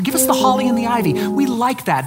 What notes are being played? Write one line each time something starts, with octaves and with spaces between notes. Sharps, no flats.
C4
G#3
F#3
G#3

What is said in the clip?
Give us the holly and the ivy. We like that.